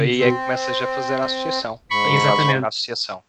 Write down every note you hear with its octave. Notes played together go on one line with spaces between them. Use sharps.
C4
G#2 B5 C#6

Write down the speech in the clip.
Aí é que começas a fazer a associação. Aí Exatamente. a associação.